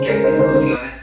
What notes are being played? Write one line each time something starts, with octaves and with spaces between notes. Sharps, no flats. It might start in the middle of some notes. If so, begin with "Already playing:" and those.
Already playing: C#3 C5
G#3 A#4
D#4 C5
C#3 C5
C#3 C5